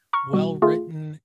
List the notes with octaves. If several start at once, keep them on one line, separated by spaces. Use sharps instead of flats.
A#5 C#6 F6
B2 G3 F#4
A3 F4 G#4